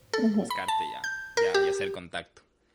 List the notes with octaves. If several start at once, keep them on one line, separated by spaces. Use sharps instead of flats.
A4
B5
A5
G6
A#4
G4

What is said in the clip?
buscarte ya, ya y hacer contacto.